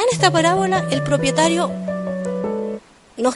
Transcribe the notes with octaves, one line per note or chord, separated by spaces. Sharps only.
E3
D3 C#5
E3 C#5
F#3 E5
E3 D5
D3 D5
E3 B4
F#3 C#5
E5
D5
C#5
B4
G#3 A4